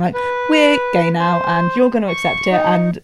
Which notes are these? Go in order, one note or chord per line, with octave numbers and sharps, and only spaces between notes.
B4
C5
C#6
D#4